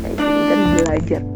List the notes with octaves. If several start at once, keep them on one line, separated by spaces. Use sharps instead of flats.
D4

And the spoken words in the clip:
kayak gini. Dan belajar